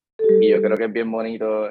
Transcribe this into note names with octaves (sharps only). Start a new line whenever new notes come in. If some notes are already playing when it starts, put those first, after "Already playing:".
G3 G4 A4